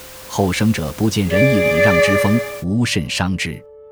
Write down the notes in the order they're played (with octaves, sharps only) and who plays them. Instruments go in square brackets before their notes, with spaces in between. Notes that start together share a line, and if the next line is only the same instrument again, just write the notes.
[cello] G#4 D5